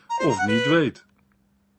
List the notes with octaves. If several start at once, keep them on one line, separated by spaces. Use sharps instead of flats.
A#5
C5
A#5
F#5
B4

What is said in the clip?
of niet weet.